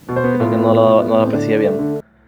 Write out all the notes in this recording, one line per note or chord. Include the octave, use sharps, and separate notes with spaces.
B2
C5
B3
A2 F4
B3
A2
A2
B3
A2
C4
D3 D4
D3
A3
D3